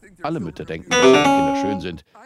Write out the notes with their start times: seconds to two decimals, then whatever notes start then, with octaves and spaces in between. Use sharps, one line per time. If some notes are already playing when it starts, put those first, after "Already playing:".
0.92 B3
1.03 C3
1.14 D3
1.25 C#4